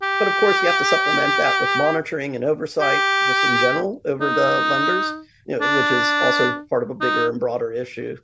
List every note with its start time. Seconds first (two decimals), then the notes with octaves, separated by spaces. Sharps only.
0.02 G4
2.81 G4
4.21 D#4
5.61 D4
7.01 D#4